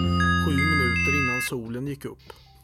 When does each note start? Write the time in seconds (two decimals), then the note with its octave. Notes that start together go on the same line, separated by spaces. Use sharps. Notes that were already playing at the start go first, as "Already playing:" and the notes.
Already playing: F2 D#6
0.20 G#6
0.58 C7
0.96 E7